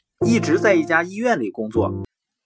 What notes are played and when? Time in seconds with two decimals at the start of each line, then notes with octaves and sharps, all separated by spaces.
0.21 A2 E3 F4
1.75 G2 F3